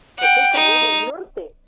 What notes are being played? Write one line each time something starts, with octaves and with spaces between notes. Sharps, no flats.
F#5 G5
D#4